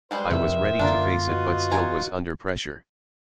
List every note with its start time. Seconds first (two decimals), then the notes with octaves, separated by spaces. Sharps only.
0.11 G3 G#3 B4 C5
0.30 F2 C3 D#3 C4 E5
0.79 F#2 D3 A#3 D4 F4 A#4
1.28 B3 D#4 F#4
1.72 G#5 A#5